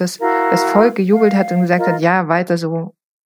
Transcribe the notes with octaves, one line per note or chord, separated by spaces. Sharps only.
E4 F#4 A#4 F5
F5
F4 A#4 D#5